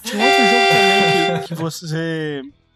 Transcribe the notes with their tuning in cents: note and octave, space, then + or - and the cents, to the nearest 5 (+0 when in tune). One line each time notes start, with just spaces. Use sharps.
G4 +0 F5 +0